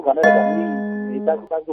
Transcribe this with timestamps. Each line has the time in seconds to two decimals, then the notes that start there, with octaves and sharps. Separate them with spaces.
0.23 G#3 B4 D#5 F5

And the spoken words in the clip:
भनेर भन्ने हिसाब किताबको